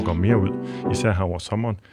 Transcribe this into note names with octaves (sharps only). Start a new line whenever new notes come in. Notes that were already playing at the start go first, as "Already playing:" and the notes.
Already playing: E3 A3 E4
C3 G3 B3 F#4
C3 G3 B3 F#4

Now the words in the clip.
der går mere ud, især her over sommeren.